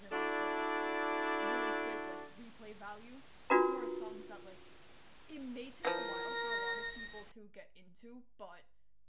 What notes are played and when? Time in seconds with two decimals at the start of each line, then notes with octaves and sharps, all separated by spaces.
0.12 D4 E4 F#4 A4 D5
3.50 D4 F4 F#4 A#4 B4 A#5
5.85 E3 F3 A#4 A#6